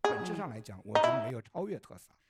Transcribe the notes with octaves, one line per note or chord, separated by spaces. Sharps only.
G#4
D#4
E4